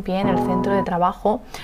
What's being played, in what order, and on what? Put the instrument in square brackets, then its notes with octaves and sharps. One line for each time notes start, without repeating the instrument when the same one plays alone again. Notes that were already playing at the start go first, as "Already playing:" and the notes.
[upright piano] E2 B2 G#3 [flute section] B5
[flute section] G#5
B5